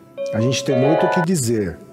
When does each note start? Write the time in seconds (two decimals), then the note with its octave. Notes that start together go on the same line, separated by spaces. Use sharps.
0.18 C#5
0.40 C6
0.68 G4 C#5 D#5 F5
0.82 A4 C5 E5 F#5 G#5
0.98 A5 B5 F#6 A6